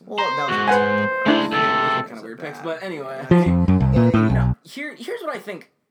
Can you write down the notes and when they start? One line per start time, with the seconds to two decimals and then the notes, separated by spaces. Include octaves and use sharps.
0.18 C5 A#5
0.48 D#2 G#2 F#4
0.68 B4 C5 F#5 G#5
1.26 C#3 G#3 A3 D4 E4
1.52 C#2 C3 A4
3.31 F3
3.46 F2
3.68 F#2
3.80 C2
3.96 A#2
4.14 A2
4.30 B1